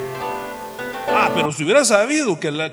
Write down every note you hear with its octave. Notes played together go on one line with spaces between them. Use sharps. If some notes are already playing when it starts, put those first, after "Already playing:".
Already playing: C3 F3 A3
C4
B3 D4
B3
A3 C4
A2 F3 A3 B3 D4